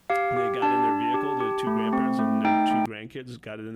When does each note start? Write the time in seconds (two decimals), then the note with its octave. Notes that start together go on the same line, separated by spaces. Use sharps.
0.10 G4 F5
0.36 G4
0.62 D4 A5
0.89 D4
1.14 G4
1.40 G4
1.67 A3
1.93 C4
2.19 A3
2.44 D#4 G5
2.71 A3